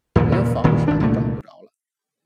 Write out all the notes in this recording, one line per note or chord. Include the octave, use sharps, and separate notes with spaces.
D#2 A#2 D3 F3
A#2 C#3 E3
D#1 A#2 D#3 E3
G#1 D4
C2 A#2 D3 A3